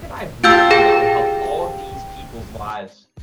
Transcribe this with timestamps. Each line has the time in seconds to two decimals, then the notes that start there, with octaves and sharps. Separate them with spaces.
0.44 F4 G4 A5 E6 G6 D7
0.71 G#4 G5 A#6